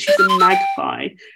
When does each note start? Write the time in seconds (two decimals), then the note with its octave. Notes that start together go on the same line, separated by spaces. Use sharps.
0.07 D5
0.18 F6
0.29 C6
0.39 E6
0.50 G5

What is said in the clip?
she's a magpie